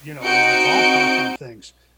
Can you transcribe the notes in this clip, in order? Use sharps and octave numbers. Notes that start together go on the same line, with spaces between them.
C4 D#4 F#4 G6 C#7 D7